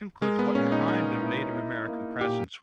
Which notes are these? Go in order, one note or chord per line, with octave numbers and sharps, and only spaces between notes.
G#3 A#4
B3
A#2 C#4
D#4
D#4 A#4
E4
E4
A#3
A#2 G4